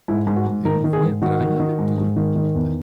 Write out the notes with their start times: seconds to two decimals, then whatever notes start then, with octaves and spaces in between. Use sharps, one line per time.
0.08 G#2 E4
0.27 G#2
0.36 F#4
0.47 G#2
0.65 D#3 A#4
0.84 D#3
0.93 G#4
1.03 G#2
1.22 D#3 F#4
1.41 D#3
1.60 D#3
1.79 G#2
1.98 G#2
2.16 D#3
2.36 D#3
2.55 E2